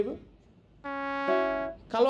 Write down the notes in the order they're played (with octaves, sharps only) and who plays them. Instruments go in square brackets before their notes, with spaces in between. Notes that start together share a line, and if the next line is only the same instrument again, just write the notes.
[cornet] C#4
[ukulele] E4 F#4 C#5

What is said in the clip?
Ibu? Kalau